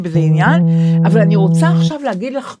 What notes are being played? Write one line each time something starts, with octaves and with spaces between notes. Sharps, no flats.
D#3
E3
F3
E3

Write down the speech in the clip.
בזה עניין, אבל אני רוצה עכשיו להגיד לך